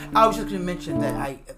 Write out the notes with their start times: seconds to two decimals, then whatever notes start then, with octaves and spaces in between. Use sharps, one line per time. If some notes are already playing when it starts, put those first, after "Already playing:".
Already playing: D3
0.13 D4
0.89 E4
0.96 B2 A3 D4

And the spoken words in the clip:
I was just going to mention that I,